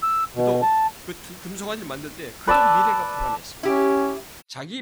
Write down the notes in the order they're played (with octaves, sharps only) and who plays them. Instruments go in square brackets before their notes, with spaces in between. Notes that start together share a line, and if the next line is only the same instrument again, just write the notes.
[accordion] E6
B2
A5
[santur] B4 D5 A5 E6
[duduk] C#4 [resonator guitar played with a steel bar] E4 G4